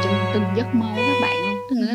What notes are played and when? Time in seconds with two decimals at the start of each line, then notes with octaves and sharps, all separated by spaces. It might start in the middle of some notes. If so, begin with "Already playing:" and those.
Already playing: G#2 F#3 C#5
0.94 B4